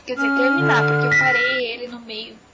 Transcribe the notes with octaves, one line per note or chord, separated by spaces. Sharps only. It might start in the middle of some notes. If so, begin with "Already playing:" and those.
C#4 F6
D3
A#6 B6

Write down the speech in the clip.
Quer dizer, terminar, porque eu parei ele no meio,